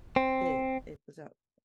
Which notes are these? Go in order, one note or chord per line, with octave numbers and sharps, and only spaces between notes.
C4